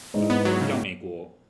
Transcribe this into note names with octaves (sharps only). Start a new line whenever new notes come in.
G#2 G#3 E4
B3
F#3
C#3